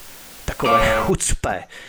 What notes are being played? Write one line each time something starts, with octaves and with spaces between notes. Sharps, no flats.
A3 C#5 F5 D6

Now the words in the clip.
Takové chucpe,